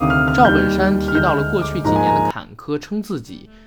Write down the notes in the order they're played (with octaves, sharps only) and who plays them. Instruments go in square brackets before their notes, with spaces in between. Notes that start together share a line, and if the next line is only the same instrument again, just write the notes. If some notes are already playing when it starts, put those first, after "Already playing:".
Already playing: [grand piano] D2 C3 D#3 F5 D6 D#6
F6
F6
D#2 D#3 G3 G6
F6
D2 D3 G#3 D#4 G6
F6
D6
G#2 F3 A#3 D#4 A#5
G#5
A#5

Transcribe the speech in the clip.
赵本山提到了过去几年的坎坷，称自己